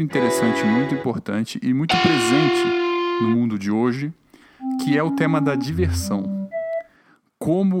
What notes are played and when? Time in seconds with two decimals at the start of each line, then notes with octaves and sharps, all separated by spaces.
0.10 C#4 E4 F#4 G#4 B4
1.91 F4 F#5
4.62 C4
5.05 C#4
5.70 F2
6.01 G3
6.52 E5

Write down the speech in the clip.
interessante, muito importante e muito presente no mundo de hoje, que é o tema da diversão. Como